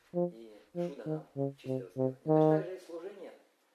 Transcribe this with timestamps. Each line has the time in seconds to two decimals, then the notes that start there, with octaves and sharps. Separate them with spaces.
0.15 F3
0.76 F3
1.06 D#3
1.37 C#3
1.67 C3
1.97 C3
2.28 D#3